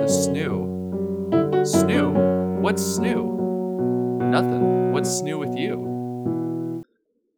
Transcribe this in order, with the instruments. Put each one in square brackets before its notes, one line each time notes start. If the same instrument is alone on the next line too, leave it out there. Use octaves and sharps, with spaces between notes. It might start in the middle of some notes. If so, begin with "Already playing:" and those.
Already playing: [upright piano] D3 C#4
F#2
F#2
G3
D3 E4
F#4
F#2 E4
D4
F#2 C#4
G3
F#3 A#3
F#3
B2
B2
F#3
F#3
B2
B2
E3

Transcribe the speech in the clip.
the snoo. Snoo? What's snoo? Nothing. What's snoo with you?